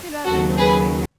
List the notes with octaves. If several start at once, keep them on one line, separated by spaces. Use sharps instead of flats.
D#2 C#3 F#3 F#4 A4
G#4 B4